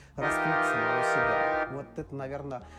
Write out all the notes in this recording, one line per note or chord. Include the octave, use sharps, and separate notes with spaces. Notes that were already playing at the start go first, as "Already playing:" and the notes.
E3 D#4 F4 G4 A#4 D#5